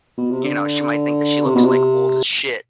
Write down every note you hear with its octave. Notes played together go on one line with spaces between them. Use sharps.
B2
C3
D3
C3
B2
C3